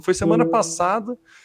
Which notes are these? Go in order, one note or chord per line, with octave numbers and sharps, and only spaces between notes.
E3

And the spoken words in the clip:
Foi semana passada,